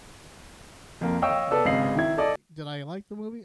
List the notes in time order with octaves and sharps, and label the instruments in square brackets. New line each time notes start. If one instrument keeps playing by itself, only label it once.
[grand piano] F2 A#3
C#5 D#5 F5 G5 C#6 E6
B3 A4 D5 E6
G#1 C#3 D#5 F5 C7 F#7
D#3 E4 G#6
A4 D5 D#5 D6